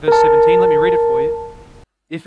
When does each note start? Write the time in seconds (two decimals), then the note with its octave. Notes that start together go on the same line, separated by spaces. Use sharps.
0.08 A#4 A5